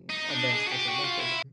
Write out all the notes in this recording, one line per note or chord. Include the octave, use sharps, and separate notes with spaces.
D#4
D4
G#4
F#4
G4
F#4
F4
E4